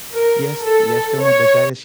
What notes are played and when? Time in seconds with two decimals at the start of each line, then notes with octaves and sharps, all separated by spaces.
0.13 A#4
0.62 A4
1.22 C#5